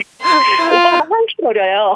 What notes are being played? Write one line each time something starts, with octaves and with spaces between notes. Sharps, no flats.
C6
F4